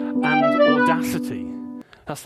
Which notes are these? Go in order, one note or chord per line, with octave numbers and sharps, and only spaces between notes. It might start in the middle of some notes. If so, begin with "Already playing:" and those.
Already playing: B3 D4
B3
G5
D4 E5
D5
B3
B4